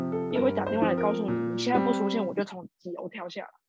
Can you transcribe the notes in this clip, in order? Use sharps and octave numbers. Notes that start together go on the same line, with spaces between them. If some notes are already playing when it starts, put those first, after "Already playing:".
Already playing: C3 F3 C4
A4
A4
G2 A#4
C5
F3 C4
A#4
A#2
G3 C4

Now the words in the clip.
又会打电话来告诉你，你现在不出现，我就从几楼跳下来。